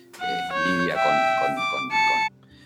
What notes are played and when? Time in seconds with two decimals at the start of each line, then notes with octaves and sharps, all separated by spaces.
0.21 F#5
0.52 C#5 G6
0.96 E5 G5
1.58 D6
1.91 A5 C#7